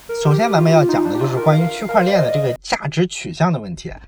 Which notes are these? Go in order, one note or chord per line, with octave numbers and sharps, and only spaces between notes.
A#4
G4
G4
F4
D#4
D4
G4
F4
A#4
F5
A#4
C5
D5
D#5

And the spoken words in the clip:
首先，咱们要讲的就是关于区块链的这个价值取向的问题，